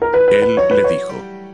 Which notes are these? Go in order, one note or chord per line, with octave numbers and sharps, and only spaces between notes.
A#4
B4
B4
B4
C#5
B4
C#5